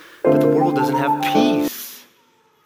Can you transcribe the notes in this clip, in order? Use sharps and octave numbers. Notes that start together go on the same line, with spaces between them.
D3 A3 C4 F4 A4 C5
A#4
G5
A5
A#5
A5
G5
F3 A3 D4 A4